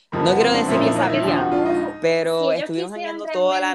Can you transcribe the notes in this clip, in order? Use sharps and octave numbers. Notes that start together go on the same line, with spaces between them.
F#1 F2 C3 F3 A#3
B3
C4
D4
B1 A#2 F3 E4
D4
D#4
E4
D#2 D3 F3
F#4
F4
D#4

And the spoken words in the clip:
No quiero decir mean, que sabían, si tú, pero si estuvieron jangueando toda la a